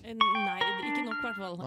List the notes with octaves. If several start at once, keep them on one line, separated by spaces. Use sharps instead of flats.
C#6
G5
A#4
D4
F6